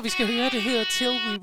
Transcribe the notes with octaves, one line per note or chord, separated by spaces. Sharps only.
F#4
G#4
G4
F#4
F#4